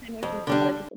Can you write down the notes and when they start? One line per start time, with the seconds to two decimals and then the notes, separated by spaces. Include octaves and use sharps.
0.23 F2
0.47 D3 G3 D4